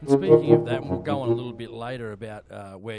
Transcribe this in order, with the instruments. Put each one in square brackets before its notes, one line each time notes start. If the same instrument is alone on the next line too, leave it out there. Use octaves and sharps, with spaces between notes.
[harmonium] C#3
A#2 D#3
A#2 D#3
A#2
F#2
G#2
A#2